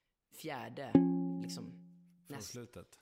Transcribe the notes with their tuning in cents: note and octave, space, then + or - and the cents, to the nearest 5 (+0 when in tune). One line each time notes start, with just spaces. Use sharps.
F3 +0 C#4 -25